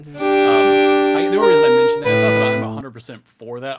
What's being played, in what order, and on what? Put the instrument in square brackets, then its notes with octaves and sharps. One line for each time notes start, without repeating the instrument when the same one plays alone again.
[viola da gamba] D4 G4
[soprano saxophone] A#4
[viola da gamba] A2 [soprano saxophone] B4